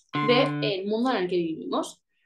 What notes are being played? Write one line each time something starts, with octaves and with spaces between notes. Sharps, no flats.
D3 C6
D3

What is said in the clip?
del mundo en el que vivimos.